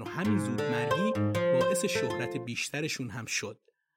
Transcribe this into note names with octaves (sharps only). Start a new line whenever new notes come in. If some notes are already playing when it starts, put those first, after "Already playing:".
F4
G#2
D3
C5
G#2
F3
C5
A3
F4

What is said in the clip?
و همین زود مرگی باعث شهرت بیشترشون هم شد